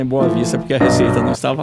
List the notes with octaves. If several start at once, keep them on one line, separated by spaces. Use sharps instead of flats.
E3 F3 A3
B1 G2 F#3 D4 D#5 A#6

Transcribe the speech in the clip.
em Boa Vista porque a Receita não estava